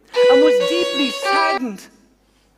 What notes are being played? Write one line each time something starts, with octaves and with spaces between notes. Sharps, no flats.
B4
C#5
G4